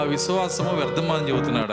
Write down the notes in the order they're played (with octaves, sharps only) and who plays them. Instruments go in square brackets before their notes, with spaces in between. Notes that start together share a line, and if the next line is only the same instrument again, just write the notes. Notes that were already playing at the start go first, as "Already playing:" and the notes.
Already playing: [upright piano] D#2 D#3 F#3 [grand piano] A#4
[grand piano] A#4
B4
[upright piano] D#2 D#3 F#3 [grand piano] D5
[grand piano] B4
A#4
[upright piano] D2 D3 F#3 A#3 D#4 [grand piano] A#4